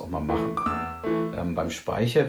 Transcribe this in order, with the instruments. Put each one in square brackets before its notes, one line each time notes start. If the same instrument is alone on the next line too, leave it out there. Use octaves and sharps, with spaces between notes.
[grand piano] E3 A3
D6
E2 E6
E3 A3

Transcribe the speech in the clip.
auch mal machen. Ähm, beim Speicher